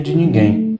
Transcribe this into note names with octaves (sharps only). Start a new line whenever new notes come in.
F#4
D3
F#3
D#4
A3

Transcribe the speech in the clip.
de ninguém.